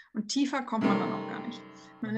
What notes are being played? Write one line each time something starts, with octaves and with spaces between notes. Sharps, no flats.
F#2 C3 D#3 G3 A3